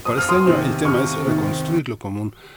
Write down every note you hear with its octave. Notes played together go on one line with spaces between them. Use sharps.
F2 D#6
F6
C6 D#6
C3 D#3
F2 C#6 F6
C3 D#3